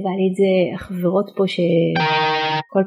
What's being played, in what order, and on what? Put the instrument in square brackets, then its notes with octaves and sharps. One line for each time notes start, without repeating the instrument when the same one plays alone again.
[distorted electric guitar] A#4 G5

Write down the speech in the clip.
בא לי את זה. החברות פה ש... כל